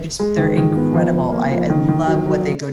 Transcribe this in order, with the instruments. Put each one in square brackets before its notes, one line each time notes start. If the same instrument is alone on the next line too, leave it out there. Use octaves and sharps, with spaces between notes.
[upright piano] G#3
D#3
D#3
B3
F3
F3
A#3
F3
D#3
D#3
F#3
F#3